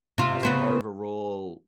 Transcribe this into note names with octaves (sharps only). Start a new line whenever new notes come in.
C3 F4
C#3 B3 C4